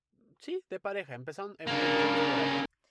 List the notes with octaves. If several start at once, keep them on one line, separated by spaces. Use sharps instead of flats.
C#3 A#3 D4 A#4